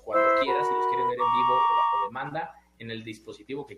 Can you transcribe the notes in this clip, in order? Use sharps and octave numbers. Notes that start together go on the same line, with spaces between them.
E4 C5 E5 E6
F#4 A#4 B5
A#5 C#6 D6